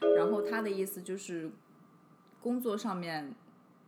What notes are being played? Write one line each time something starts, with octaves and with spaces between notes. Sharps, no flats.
E4 G#4 C5 D5 E5